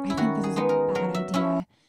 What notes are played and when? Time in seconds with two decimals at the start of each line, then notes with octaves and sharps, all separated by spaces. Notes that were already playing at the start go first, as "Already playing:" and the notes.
Already playing: C#4
0.10 E4
0.17 D#3 F#4
0.44 G#4
0.56 G#3 B3 D#4
0.69 A#4
0.95 F#3 A#4
1.14 E5
1.34 C#4 E4 E5